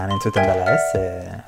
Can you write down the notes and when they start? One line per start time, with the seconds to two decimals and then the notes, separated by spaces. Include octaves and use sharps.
0.11 C6
0.36 A#4 E5 G5 G#5 G#6
0.66 D5 E5 F#5 F6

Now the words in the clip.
han entzuten dela, ez? E,